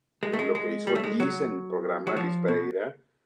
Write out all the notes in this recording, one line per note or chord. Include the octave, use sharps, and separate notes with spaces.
G#3
A3
G#3
G#3
G3
A3
G#3
F#3
F#3
F3
B2